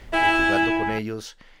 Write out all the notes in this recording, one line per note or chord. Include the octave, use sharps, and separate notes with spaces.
E4 G#5